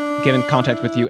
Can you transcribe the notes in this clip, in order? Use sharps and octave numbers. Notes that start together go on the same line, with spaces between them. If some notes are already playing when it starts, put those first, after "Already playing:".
Already playing: D4
E4